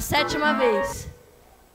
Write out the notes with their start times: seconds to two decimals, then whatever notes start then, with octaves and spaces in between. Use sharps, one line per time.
0.17 A#2 E3 A3
0.29 C#4 D#4 E4 A4 B4
0.44 A3 C4
0.59 C5 C#5 G#5 A#5 C6 D6
0.72 C#5 A#5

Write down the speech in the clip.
sétima vez,